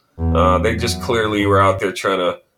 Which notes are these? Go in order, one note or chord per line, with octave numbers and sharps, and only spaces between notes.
E2
F#2
G2